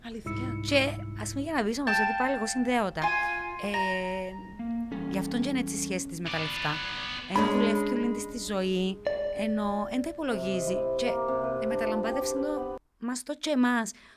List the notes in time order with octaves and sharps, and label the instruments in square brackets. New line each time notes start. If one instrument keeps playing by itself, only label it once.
[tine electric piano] C2 G#2 E4 E6 C#7
[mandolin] F5 G5 A5
F4 G#5
A#5
[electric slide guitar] A#3
[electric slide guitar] E2 G3 A4 [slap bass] C#4
[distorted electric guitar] B3 D5
[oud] G#3 C#4 D4 [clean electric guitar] B5
[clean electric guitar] D5
[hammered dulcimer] C3
D#5
E4
A#3
C3
B4
D4
F3
G4
G4
B4
B3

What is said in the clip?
Αλήθεια. Και ας πούμε για να δεις όμως ότι πάλι εγώ συνδέω τα. Ε, γι' αυτό και είναι έτσι η σχέση της με τα λεφτά. Ενώ δουλεύει και όλη τη τη ζωή, ενώ δεν τα υπολογίζει. Και ε, μεταλαμπάδευσε το μας το και εμάς.